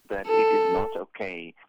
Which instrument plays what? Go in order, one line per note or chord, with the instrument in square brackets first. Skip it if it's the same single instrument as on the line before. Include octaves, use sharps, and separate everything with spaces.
[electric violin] A4